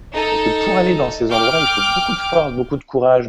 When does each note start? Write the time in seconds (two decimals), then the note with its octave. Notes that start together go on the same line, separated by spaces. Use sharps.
0.13 D#4 A4
1.28 G5 D6 F6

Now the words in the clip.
Parce que pour aller dans ces endroits-là, il faut beaucoup de force, beaucoup de courage,